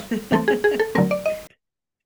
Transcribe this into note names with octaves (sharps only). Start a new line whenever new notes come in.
E3 A3 C4 A4
G#4
G#4
A4
D3 F#3 A3 C4 A#4
D5
D#5